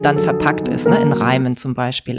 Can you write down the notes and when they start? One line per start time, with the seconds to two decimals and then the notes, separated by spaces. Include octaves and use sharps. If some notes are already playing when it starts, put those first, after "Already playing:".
Already playing: D3 F3 G#4
0.16 F#3 A4
0.40 D#4
0.63 B3
0.86 C#3 A#3 A#4
1.09 F#3